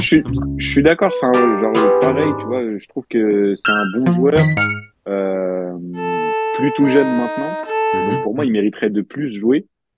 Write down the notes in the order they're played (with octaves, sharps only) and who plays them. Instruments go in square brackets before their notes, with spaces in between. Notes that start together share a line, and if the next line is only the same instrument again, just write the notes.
[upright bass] D#3
C#2
[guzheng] B4
G4 A#4 D5 D#5 F5 A5
B3 E4 F4 G4 G#4
F#2 D#3 B4
G#2 D4
[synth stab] E6 F6 G6
F3
F2 D#3 B6
G#2 F6 C#7
[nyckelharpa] A4
D#4
A4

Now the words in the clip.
je suis, je suis d'accord. C'est un, genre pareil, tu vois. Je trouve que c'est un bon joueur, euh, plus tout jeune maintenant. Donc Mhm. pour moi, il mériterait de plus jouer